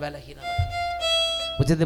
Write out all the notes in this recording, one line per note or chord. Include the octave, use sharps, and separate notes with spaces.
F5
F5
E5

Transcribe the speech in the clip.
ബലഹീനത. ഉച്ചത്തിൽ